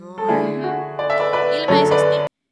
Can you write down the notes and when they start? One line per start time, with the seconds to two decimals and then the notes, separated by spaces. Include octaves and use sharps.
0.18 A4
0.28 D3 A3 D4 E4 G#4
0.64 F#4
0.99 D5
1.10 E5
1.20 B4 D5
1.33 B4 D5
1.68 F#2 D3 F#3 A4 C#5
1.91 B4 D5